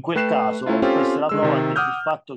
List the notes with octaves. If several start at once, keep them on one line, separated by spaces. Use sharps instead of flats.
A3 B4 G5 F#6 C7 E7
A3 C#4 E4 F4
C4 C#4 F4 G4 A4 C5
D3 G#3 E6
C3 D#3
F#5 D6 D#6 F6 G6